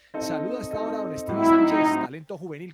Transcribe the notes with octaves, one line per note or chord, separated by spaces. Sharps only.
C4 D#4 A4 D#5
C4 D#4 A4 D#5
A2 F#3 C4 E4
D#4
A2 F#3 C4